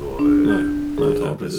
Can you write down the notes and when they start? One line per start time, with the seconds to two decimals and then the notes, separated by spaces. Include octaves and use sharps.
0.19 D4
0.49 G6
0.98 G#4